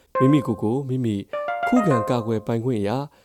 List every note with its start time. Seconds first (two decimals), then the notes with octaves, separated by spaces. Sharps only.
0.15 C5
1.33 D5
1.48 F5
1.63 F5
1.76 D#5
1.91 C5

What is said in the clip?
မိမိကိုယ်ကိုမိမိခုခံကာကွယ်ပိုင်ခွင့်အရာ